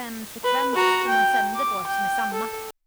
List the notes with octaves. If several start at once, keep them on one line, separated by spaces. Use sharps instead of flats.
B4
F#4 A#5
G5
D6
G5
A4